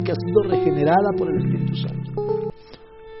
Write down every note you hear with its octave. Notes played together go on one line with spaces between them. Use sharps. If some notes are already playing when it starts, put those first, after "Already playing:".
Already playing: A2 F#3 F4
F#4
C3 E3 G3
G#4
A4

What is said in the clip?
que ha sido regenerada por el Espíritu Santo.